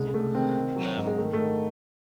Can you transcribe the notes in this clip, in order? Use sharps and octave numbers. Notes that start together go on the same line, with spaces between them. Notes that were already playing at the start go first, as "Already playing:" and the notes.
Already playing: C2 C#3 G#3
C2 A3
D#3 C4
D#3
F#3
G#2
G#3
D#3 A3
D#3 A3